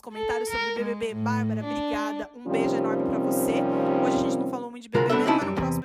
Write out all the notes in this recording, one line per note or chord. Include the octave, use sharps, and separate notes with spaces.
A4
A#4
G#3
A2
D4
D#2 C3 F3 G3 C4 C#4
D2 C3 G#3 F4 F#4 A#4
G3 B3 C4 D4 A4 E5
C#2 C4 C#4 D#4 E4 A5
F#2 G3
E2 C3